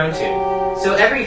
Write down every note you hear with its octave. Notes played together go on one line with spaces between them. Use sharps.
F#3 G4